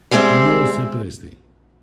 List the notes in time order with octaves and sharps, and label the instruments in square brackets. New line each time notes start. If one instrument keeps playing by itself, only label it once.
[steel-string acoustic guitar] G3 G#3 C4 G#4 E5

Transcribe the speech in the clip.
No se preste